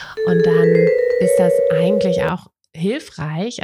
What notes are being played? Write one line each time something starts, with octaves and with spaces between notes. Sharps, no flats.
A4
G#4
A4
A#4
B4
C5
B4
A#4
B4
C#5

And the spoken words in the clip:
Und dann ist das eigentlich auch hilfreich.